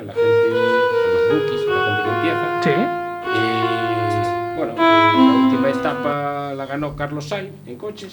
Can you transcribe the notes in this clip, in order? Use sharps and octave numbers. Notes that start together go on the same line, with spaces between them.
A#4
B4
A#4
G#4
F#4
F4
F#4
F4
E4
C4
B3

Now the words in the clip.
a la gente, a los rookies, a la gente que empieza. Sí. Eh, bueno, eh, la última etapa la ganó Carlos Sainz en coches.